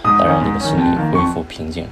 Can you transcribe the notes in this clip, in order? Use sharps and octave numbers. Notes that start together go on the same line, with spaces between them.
G#2 D#6
D#3 C#4
G#2
D#3 C#4
F2
D#3 A#3
F2 C#6